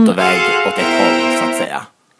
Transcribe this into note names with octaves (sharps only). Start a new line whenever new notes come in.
F#4 G#4 A4 F5 F#5 C6
B3 E4 A#4 C5 E5 G5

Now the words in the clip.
motorväg åt ett håll, så att säga.